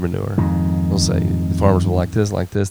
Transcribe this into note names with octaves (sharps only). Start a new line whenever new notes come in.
F2 G#2 D#3